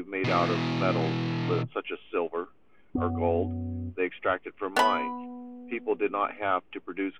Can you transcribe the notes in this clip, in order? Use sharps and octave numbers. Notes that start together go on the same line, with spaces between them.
B2 E3
F#2 B3
B3 B5